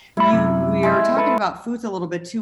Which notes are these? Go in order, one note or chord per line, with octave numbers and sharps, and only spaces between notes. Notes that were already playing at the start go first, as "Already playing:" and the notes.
G3 A3 E4 B5
F#2 C3
G#3 E4
A4 B4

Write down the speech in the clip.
You we're talking about foods a little bit too.